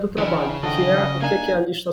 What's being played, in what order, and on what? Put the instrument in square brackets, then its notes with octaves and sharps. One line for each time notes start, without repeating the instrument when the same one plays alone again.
[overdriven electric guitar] C#3 [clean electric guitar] E3 D4 E4 [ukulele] G5
[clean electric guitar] D#3 F3 D4 [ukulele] A4 F#5 G5 [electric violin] D#5
[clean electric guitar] A#3 D4 D#4 [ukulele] F5 A#5 [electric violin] G#5